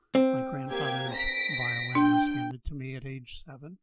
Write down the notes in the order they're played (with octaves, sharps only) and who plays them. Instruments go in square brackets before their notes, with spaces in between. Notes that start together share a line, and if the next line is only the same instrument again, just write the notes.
[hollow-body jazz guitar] C4
[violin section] A#3 G4 G#6
A#6 B6 D7
[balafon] D4 [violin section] G5